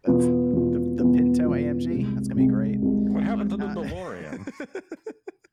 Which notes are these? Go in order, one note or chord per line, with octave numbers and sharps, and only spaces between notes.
E2 B2 B3 F4
E2 B2 B3 F4
E2 B2 B3 F4
E2 B2 B3 F4
C2 C3 G#3
C2 C3 G#3
C2 C3 G#3